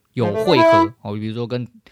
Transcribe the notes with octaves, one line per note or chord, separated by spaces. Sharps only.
F3
A3
D4
E4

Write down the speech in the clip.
有会合哦，比如说跟